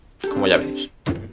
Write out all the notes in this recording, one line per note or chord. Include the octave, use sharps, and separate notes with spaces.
C4 D4 G4 A4